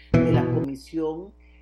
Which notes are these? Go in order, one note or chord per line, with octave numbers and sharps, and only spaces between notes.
B2 E3
B2